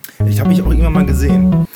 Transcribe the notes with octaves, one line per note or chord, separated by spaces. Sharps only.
G#2
F#3
A#1
F#3
D2
F#3
E3